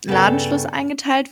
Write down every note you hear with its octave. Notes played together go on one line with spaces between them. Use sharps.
G2 C#3 B3 D4 A4 G5